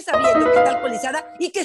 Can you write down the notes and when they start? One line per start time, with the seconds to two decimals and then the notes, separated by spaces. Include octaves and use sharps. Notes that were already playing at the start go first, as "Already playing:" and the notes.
0.13 D#5
0.24 E5
0.35 D#4
0.46 B4
0.56 F5